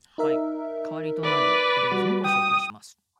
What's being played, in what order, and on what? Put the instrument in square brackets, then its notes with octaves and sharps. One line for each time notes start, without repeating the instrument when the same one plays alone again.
[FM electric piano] D#4 A#4 E5
[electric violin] B4 D5
[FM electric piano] G3 F#4
[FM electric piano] G5 [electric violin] D#6